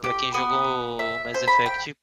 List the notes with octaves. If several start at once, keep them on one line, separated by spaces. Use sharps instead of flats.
G4
B3
E5
C5
B5
G5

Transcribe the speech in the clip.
pra quem jogou o Mass Effect,